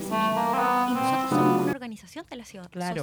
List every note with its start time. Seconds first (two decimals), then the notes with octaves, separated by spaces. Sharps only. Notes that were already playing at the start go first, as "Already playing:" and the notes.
Already playing: E3 G3 B3 D#4 G4
0.11 A3
0.36 A#3
0.54 C4
0.59 B3
0.95 C4
1.30 C#3 F#3 A3 B3 D4 F4